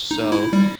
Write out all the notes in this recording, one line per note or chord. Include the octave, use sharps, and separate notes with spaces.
D#4
E4
G3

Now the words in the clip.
So,